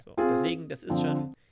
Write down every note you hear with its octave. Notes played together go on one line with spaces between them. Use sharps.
C4 F4 G#4
D3 F3 C4